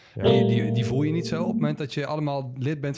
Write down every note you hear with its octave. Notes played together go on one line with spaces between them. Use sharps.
A#2 G3 A3 A#3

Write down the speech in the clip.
Ja. Die, die, die voel je niet zo op het moment dat je allemaal lid bent